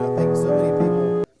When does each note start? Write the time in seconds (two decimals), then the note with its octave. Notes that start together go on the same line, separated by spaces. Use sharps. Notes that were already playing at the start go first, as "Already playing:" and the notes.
Already playing: B2 G#4
0.18 E2
0.48 D4
0.80 F3